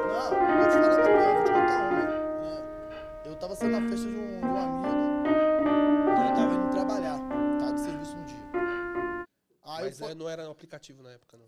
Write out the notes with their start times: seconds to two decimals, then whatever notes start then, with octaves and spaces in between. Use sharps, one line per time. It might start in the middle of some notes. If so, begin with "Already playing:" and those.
Already playing: D#4 A#4 C5
0.31 G4
0.40 F4
0.49 D#4
0.58 F4
0.73 D#4
0.98 A#4
1.06 G#4
1.14 G4
1.24 G#4
1.35 A#4
1.45 G4
1.55 F4
1.91 F4
1.97 D#4
3.61 A#3
4.43 C4
4.84 D4
5.25 D#4
5.59 D#4
5.66 D4
5.87 D#4
6.07 G4
6.17 C4
6.28 D4
6.38 C4
7.31 D4
8.54 F4
8.95 F4